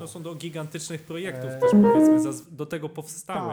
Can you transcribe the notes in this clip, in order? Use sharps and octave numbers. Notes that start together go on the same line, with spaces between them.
B4
G#3
A#4
D#4